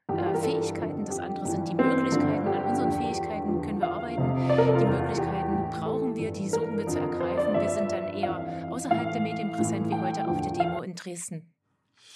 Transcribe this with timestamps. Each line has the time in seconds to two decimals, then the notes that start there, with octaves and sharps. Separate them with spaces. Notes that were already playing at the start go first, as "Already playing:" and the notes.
0.09 G2 G4
0.13 E3
0.18 F4
0.26 G4
0.34 A#4
0.44 A4
0.77 F2 D3 F3
1.10 G4
1.45 G2 E3
1.79 C4
2.12 G2 D3 F3
2.46 G4
2.80 E2 D3 F3
3.48 E2 D3 F3
3.83 F5
4.16 F2 C3 F3
4.49 D5
4.58 A#4
4.67 A4
4.75 F4
4.84 E2 E3
5.17 G4
5.52 A2 E3
5.86 A4
6.19 G2 E3
6.53 A#4
6.87 F2 D3 F3
7.20 C5
7.38 D5
7.54 G2 F3 E5
8.23 F2 E3 F5
8.91 A2 E3 F5
9.58 A2 E3
9.92 G5
10.26 E2 D3 F3
10.60 F5